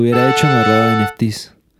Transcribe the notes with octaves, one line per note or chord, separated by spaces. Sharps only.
A4 F#5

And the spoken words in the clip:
hubiera hecho amarrado a NFTs.